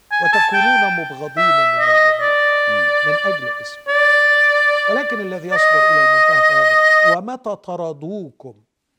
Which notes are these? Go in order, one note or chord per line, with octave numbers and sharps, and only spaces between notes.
G#5
G#5
A5
G5
E5
D#5
D5
D5
D5
D#5